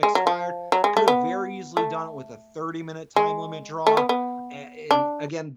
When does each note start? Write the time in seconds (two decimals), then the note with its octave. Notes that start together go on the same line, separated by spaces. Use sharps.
0.03 G#3
0.15 F#3
0.27 F3
0.72 F#3
0.84 G#3
0.97 A3
1.08 B3
1.77 A3
3.16 G#3
3.87 A3
3.97 B3
4.09 B3
4.91 D4